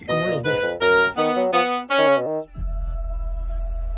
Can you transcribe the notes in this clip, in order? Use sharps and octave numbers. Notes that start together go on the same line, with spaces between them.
B2 D#5
A#2
G#2 B4
F2
F#2 A#4
D#3 B3
F#3
F3 B3
C#4
D#3
C#3
B2
D#3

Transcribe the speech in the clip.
¿Cómo los ves?